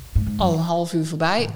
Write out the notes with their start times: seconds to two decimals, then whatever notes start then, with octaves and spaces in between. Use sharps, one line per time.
0.16 G#2
0.26 G#2
0.39 F#2